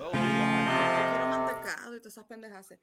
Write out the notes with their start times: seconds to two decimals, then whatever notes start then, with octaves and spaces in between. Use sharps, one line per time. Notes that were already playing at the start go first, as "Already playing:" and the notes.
0.14 C#3 F3 A3 G#5
0.66 C3 A4 D#5